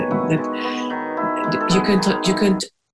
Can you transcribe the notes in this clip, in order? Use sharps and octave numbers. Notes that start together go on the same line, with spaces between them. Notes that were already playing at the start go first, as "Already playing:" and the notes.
Already playing: D#3 B3 B4 C#5 G#5
E4 F#4
G#3
B3
D#3
E4
G#3
A4
B3 G#4
D#3
E4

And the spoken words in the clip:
Dat, je, kunt, je kunt